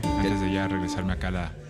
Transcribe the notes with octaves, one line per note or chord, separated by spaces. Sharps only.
D4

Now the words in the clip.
de, antes de ya regresarme acá a la,